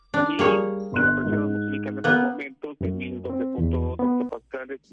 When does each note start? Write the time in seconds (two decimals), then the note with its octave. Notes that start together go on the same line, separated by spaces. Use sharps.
0.14 D4
0.39 G3 A#3 G#4 C#5
0.92 G1 C6 F#6
1.25 G#2
2.04 A#3 B3 F5 F#5 F#6
2.81 F#2
3.30 C4
3.58 E2
3.99 B3